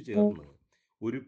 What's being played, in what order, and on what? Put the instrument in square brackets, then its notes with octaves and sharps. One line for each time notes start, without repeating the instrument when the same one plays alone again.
[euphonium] G#3